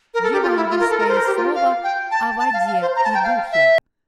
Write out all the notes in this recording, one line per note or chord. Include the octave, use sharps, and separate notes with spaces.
A#4
A4
G4
F4
E4
F4
A#4
A4
A#4
C5
A#4
G4
F4
F5
G5
A5
A5
F5
F5
C5
A#5
A5
G5
F5
E5